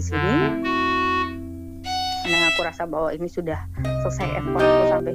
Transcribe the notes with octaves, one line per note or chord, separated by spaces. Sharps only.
D3
F#4
F#5
E5
D#5
D3
F3 D#4 G4 D#5